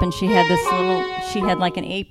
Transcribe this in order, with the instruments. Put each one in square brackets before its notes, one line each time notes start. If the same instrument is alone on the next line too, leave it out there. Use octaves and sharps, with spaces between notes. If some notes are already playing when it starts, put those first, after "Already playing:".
Already playing: [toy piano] G#4 C#5 G#5 C6
[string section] A#4
[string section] F#4 [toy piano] G#4 C#5 G#5 C6
[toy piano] F#4 A#4 D#5 G#5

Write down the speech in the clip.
and she had this little, she had like an 8